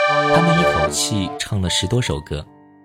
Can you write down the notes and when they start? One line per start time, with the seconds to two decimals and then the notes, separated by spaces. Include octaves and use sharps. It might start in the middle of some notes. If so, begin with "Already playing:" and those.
Already playing: D5 G5
0.09 D3
0.52 D2
0.94 D3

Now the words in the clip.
他们一口气唱了十多首歌，